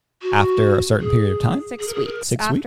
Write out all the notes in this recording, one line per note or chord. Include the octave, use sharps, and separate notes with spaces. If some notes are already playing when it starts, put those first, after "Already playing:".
F#4
G#4
G#4
A#4
G#4
A#4